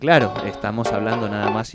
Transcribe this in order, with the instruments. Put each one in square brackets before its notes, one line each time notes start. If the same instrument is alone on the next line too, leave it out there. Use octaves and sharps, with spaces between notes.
[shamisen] D4 F#4
C#3 C#4
G3 A3 A#3
F3 F#3 A#4
F#4 G4 A5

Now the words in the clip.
claro, estamos hablando nada más